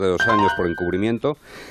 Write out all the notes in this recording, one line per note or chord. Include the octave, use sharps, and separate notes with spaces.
G6
C6
A#5
F#6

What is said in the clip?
de dos años por encubrimiento.